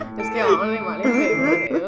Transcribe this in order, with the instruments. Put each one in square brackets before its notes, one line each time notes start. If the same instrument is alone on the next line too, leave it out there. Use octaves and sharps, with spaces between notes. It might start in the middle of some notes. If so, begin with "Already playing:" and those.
Already playing: [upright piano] A2
[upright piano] A4 [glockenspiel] D7
[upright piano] A3
A3
[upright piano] E4 [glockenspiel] C7
[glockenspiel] D7
C7
[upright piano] E3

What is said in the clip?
Es que vamos de mal en peor, ¿eh?